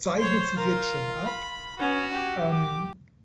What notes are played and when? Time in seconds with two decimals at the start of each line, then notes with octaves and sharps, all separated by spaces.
0.18 C5 C#5 C6
0.57 F4 A#4
1.24 B5
1.79 B3 C#4 F#4
2.13 G4
2.52 D6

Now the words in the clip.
zeichnet sich jetzt schon ab. Ähm,